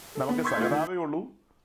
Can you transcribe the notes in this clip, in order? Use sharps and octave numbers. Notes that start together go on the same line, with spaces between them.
A4
B3
C6 C#6 E6 G6 G#6 B6
A3 F4
D#3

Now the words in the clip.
നമുക്ക് സഹതാപേ ഉള്ളൂ.